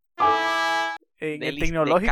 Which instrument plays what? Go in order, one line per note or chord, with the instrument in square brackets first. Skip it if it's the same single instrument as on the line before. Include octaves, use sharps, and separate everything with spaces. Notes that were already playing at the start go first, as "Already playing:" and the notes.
[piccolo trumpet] E4 [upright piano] A4 G#5 D6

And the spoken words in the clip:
en el tecnológico.